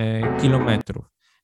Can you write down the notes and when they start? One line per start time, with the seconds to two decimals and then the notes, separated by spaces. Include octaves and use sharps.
0.22 E1 E2 C3 F#3 A3
0.58 B2 A3 D#4